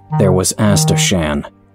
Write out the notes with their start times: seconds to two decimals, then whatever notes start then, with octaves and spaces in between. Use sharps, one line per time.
0.12 D#3
0.21 C#3
0.65 D#3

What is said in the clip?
there was Astoshan,